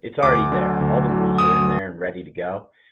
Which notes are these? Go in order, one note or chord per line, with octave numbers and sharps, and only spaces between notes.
D2 D6
D3 F#3
D2
D3 F#3
D2 D#6